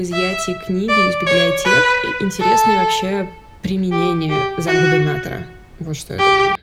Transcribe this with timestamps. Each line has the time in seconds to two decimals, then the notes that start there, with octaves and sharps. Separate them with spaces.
0.12 E5
0.89 D5
1.26 C#5
1.65 B4
2.40 A4
3.91 G4
4.30 G4
4.67 F#4
6.19 G4